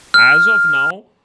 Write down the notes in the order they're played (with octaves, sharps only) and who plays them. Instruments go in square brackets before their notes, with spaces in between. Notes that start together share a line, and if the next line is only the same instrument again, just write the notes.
[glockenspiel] F6